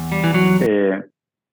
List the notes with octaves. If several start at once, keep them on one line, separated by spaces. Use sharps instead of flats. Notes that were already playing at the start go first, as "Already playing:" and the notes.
Already playing: E2
G3
E3
F#3